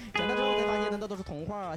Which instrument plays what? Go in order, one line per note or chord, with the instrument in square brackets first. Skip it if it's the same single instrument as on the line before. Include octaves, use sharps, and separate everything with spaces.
[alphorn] G#3 [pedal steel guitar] G#4 B4